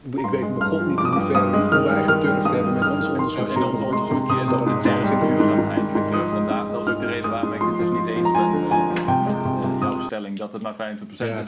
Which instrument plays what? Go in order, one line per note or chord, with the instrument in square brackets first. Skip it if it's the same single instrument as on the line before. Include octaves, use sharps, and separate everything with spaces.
[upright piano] A#5
G2 C6
G#3
G2 F6
F3
F3 D6
D#6
G2 D6
G2 D#6
G#3
D#3 F6
G3
D#3 F6
G3
G2 D#6
G2
D#3 F6
D#3
D#3 C6
G#3
C3 A#5
G#3
G#3 C6
C3
C3 D#6
C3
G#2
G#2
G3
D#3
G#2
G#2
G#2
G#2
F3 D#6
G#3
G#2
G#3
G#2 F6
G#2
G#3 D#6
G#2
F3 C6
F3
F3
F3
A#5
F3 G#5
D3
F3 G#5
F3
C3 G5
G#3
C3
C3
C3 D#6